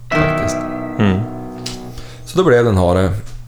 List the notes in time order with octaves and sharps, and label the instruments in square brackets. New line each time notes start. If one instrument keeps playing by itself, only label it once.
[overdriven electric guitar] B1 [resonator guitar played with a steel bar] D#3 E3 [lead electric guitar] E5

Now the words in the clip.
faktiskt. Mm. Så då blev det en hare.